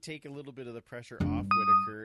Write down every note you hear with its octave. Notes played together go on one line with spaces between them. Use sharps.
F1 D4
G2
D#6